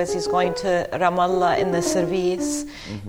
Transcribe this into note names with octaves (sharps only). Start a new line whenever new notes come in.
G#4
G#4
B4
G4
G4
F4
D#4
F4
D4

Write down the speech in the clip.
as he's going to Ramallah in the service, mm-hmm.